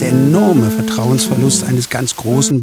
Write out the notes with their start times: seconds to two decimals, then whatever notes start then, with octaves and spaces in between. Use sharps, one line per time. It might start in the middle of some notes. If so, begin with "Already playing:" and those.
Already playing: A2 E3
0.09 A3
0.33 G#3
0.56 A3
1.26 G#2 F#3
2.32 A3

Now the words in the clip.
der enorme Vertrauensverlust eines ganz großen